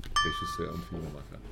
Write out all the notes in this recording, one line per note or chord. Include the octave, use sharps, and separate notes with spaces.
D6 A6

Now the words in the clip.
Regisseur und Filmemacher.